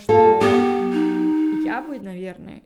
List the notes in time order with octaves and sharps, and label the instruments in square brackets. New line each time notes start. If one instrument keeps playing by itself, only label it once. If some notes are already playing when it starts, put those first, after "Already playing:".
[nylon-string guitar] A#3 F4 A4
[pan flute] B3 [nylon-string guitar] G4
[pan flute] D#4